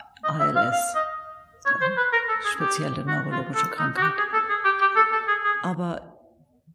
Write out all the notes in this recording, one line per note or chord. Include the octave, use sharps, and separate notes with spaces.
D#5
E5
F5
F5
D#5
C#5
C5
B4
A#4
A4
G#4
G4
F#4
F4
A4
D#4
F#4
G4
G#4
A4
G#4
G4
G4
A4
A4
G#4
G#4